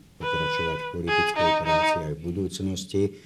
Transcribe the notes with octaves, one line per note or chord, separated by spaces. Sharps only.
B4
G#4
D#4
D#4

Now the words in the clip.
pokračovať v politickej práci aj v budúcnosti,